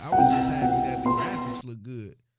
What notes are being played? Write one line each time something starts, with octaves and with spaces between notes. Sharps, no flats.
F#5
C2 G5
B2 F#5
B3 C6